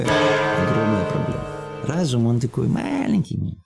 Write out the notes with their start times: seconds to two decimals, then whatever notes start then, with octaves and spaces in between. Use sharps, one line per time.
0.05 G#2 D3 D#3